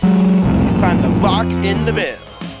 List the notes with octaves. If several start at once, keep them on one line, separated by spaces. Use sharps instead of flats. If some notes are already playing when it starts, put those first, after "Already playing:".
F#3 G#3
E1 C2 F2 A2
A1 F#2 A#2
F2
D#2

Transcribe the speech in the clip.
It's time to rock in the bill.